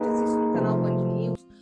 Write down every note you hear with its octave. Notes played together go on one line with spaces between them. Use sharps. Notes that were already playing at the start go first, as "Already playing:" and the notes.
Already playing: A#3 D#4 G#4 B4
C3 F3 A3